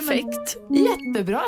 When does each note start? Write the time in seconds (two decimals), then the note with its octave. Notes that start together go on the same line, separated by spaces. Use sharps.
0.14 A#3
0.27 D5
0.53 G#3
0.70 C#4
0.86 C#7
1.05 B3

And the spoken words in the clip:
perfekt. Jättebra